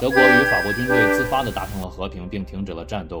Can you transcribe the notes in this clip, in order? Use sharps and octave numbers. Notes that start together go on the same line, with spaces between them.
D4 G4 B4 G#6
D4 G4 B4 G6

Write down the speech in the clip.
德国与法国军队自发的达成了和平，并停止了战斗。